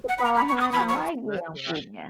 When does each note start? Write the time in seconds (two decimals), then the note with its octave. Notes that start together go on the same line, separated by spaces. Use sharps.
0.09 F#5
0.18 B5
0.25 A#5
0.37 B5
0.49 C#6
0.61 D#6
0.73 B5
0.89 C#6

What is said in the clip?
Sekolah mana lagi yang punya?